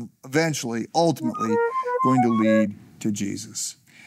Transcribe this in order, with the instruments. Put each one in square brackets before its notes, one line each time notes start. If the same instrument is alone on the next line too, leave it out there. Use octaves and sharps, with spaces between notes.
[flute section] D#4
D#6
A#4
C6
B4
C6
F#5
C#6
C#5